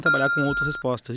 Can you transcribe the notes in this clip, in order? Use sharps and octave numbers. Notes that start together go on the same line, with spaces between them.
F6